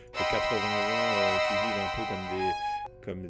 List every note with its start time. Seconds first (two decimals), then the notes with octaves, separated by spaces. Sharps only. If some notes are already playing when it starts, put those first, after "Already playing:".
0.15 D#5 F#5 G5 B5 C6 E6
2.36 G#5